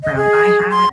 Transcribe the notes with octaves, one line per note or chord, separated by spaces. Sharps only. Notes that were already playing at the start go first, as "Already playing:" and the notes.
D#5
G#4
C6